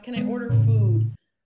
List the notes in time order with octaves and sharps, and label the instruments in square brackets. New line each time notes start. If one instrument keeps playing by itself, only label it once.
[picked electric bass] G#3 B3
A2 C#3